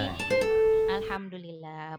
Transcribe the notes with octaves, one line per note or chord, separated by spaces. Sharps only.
A5
C5
A4